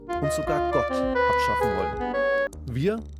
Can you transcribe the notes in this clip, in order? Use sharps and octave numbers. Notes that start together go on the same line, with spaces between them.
F4
D#5
F4
D5
C4
B4
G#4
B3
C#5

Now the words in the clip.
und sogar Gott abschaffen wollen. Wir